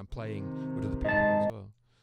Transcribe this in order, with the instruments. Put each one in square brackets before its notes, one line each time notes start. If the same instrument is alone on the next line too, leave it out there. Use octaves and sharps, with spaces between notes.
[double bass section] C3 D#3
[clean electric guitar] G#2 A5 [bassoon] D#4